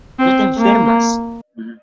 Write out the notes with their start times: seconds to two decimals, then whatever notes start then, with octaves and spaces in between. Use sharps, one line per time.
0.19 C4
0.58 A#3